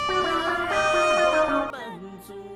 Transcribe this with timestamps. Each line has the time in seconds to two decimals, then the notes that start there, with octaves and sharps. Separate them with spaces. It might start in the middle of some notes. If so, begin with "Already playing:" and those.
Already playing: D5
0.09 F#4
0.24 E4
0.47 F4
0.70 G4 D#5
0.94 F4
1.17 F4
1.33 D#4
1.48 C#4